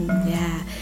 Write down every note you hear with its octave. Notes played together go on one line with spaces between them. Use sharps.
F#3